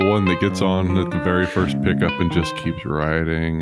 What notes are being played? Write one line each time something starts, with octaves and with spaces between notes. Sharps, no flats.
G#4
C5
F#2
F3
D4
C#2
B4
D#3
C5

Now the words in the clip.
one that gets on at the very first pickup and just keeps riding